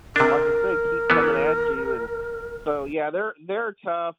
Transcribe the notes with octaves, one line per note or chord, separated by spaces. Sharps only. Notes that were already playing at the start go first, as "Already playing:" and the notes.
C3 D4 A#4
E3 B3